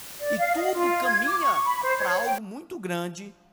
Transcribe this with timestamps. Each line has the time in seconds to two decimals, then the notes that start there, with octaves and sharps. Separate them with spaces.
0.22 D5
0.39 F5
0.56 D#5
0.73 F4
1.05 G#6
1.26 D6
1.40 C#6
1.65 B5
1.82 C5
1.96 C#5
2.24 G5